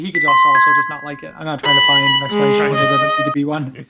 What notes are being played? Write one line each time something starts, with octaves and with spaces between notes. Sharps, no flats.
B6
C6
G#6
B5
G#3
D#5